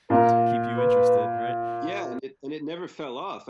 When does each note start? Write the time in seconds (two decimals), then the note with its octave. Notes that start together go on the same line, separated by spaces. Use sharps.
0.10 A#2 A#4
0.77 B4